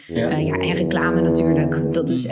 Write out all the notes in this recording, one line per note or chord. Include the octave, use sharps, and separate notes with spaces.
E2
F#2
E2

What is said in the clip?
Ja. Uh, ja, en reclame natuurlijk. Dat is mm.